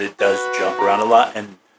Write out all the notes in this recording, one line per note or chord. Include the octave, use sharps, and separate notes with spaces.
F#4 B4
A#5 D6